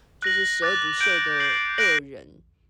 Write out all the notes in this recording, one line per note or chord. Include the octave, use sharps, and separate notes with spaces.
F#6 A#6 F#7
D6 F#6 A6
G6 D7 F#7
G6 C7 F#7
F#6 A#6 D7 F#7